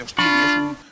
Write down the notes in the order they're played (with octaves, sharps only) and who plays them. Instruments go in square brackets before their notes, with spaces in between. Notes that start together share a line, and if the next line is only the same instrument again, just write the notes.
[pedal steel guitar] D4 B5 C#6 [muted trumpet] F4